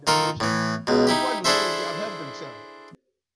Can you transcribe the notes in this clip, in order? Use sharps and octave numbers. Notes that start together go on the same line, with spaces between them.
D#3 F4 A4 A#4
A2 E3
C#2 B2
D#4 E4 G4
D4 E4 G#4 A4 C5 E5